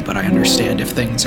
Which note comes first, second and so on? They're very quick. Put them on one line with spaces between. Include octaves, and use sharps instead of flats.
F#3 E3 C4